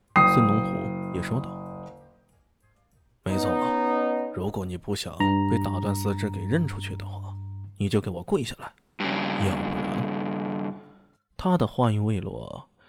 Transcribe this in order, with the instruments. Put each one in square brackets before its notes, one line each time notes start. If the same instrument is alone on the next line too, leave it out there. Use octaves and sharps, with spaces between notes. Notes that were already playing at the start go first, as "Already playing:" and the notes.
[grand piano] F#1 G5 D#6 C7
[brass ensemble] B3 C#4 D#4
[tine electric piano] G2 A#5
[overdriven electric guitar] G2 C#3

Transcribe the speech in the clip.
孙龙虎也说道：“没错，如果你不想被打断四肢给认出去的话，你就给我跪下来，要不然……”他的话音未落，